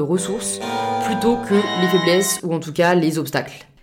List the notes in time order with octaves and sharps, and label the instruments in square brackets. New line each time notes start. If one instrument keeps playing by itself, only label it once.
[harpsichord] G2
[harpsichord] A2 A#3 F4 [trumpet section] B3 G5
[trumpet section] G#3 E4 [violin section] F#5 A#6 [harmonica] C6